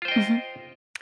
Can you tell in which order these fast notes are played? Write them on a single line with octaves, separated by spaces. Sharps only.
F4 C5 G5 D#5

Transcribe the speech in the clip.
Mhm.